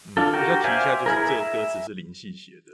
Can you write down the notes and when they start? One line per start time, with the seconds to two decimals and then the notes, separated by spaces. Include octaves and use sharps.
0.17 D4 F4 A4
0.34 F#4 G4 A#4 G5
0.64 C5 D5 E5 F5 G#5
1.06 E4 G#4 A#4
1.29 E5